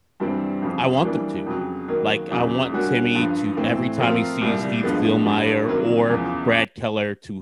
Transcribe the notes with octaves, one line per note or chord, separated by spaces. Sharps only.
G2 E3 G3 C4
F2 C#3 F3
E3 G3 A#3 D4
F2 C#3 F#3
D#3 F#3 A#3
E2 C#3 F#3
D3 G3 A#3 C#4 F#4
G2 D3 F3
A2 E3 A3 C4
F3 A3 C4 F4 A#4
C2 A#2 G3
G2 D3 F3 G#3 B3
G2 D3 G3
C3 D#3 F#3 A#3
E2 C#3 F3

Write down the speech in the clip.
I want them to. Like, I want Timmy to every time he sees Heath Fillmyer or Brad Keller to